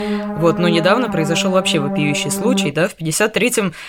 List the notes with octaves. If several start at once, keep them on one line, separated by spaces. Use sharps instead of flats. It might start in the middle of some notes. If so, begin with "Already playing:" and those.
Already playing: G#3
G3